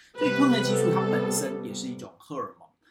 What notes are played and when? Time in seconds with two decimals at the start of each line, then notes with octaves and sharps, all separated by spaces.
0.19 C3 G3 B3 B4
0.71 A4